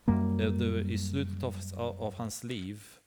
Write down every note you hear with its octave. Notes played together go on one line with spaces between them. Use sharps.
F#2 G3 A#3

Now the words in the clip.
eh, i slutet av, av hans liv